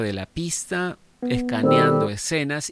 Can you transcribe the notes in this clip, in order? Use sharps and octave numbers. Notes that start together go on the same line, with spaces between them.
B3
D#3 G3 C4 A4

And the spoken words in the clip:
de la pista, escaneando escenas